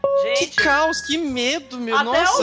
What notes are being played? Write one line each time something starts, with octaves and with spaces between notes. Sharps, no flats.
C#5
G#6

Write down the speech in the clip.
Gente, que caos, que medo, meu até nossa.